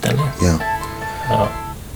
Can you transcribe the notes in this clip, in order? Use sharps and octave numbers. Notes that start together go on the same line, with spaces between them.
A3 C6
C6
E4 A4 A5
C6
A3 A5
A5
E4 A4 C6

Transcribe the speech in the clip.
Then. Yeah. Uh,